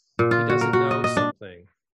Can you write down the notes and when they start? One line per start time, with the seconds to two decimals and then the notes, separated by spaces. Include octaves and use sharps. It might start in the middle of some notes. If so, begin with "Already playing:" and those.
0.19 A#2
0.31 F4
0.50 F#4
0.61 A#4
0.73 F#4
0.91 D#5
1.04 D#5
1.17 D4